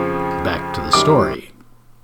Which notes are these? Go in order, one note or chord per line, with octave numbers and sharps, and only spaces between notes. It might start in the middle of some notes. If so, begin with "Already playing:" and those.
Already playing: F2 C#3 F3 C#6
F#2 D#3 G3 D6